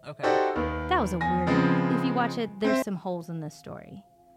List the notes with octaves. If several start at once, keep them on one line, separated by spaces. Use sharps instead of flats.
D#4 F#4 G4 A4 C5 D5
D#2 D#3 B4
E2 G#5 A#6
C#3 F3 G#3 B3 C4
C4 C5 E5